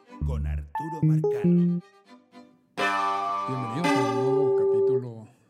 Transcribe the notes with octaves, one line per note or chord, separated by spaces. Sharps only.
D2
A5
D#3
G#4
F3
G2 A#4 D5
C#4 G4